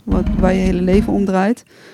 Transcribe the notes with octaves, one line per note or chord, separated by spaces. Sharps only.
G#3
G#3
A#3
B3
A#3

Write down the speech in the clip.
wat, waar je hele leven om draait.